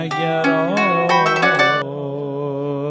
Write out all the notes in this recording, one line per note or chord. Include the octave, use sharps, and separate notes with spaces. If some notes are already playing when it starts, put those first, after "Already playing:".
Already playing: F#5
G4
C#4
F#4
F#4 G5 B5
E5 G5
E5
C#4 D5 F#5
G5
D5 F#5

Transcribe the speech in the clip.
اگر آب